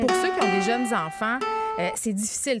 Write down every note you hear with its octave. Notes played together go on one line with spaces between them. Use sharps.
F#4
G4
A4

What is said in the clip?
pour ceux qui ont des jeunes enfants, euh, c'est difficile.